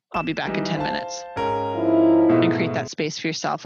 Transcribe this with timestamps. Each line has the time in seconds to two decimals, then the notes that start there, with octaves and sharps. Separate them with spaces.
0.14 E7
0.45 E3 G3 D#4
0.77 C5 F5 A5
1.36 G#2 C#4 A#4
1.76 F3 D#4 E4
2.28 G#2 B2 A3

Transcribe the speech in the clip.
I'll be back in 10 minutes and create that space for yourself.